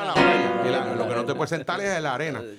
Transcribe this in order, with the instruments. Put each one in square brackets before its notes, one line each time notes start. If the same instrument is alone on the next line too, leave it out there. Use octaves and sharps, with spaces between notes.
[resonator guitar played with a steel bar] F#3 G3 B3 C#4 F4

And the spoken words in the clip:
a la, playa, lo que no te puedes sentar es en la arena.